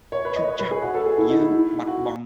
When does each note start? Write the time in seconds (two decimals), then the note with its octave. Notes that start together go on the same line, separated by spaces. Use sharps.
0.12 C#5
0.25 B4
0.36 D#5
0.48 C#5
0.59 B4
0.71 G#4
0.82 F#4
0.94 A4
1.06 G#4
1.18 E4
1.30 D#4
1.41 E4
1.87 F#4